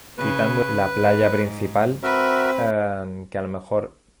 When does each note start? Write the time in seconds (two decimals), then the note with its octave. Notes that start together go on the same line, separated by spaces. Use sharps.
0.18 C#3 B4
0.99 G#2
2.03 C4 F#4 A#4 B4 E5